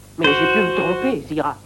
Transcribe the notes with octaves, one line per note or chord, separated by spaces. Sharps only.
F#4 C5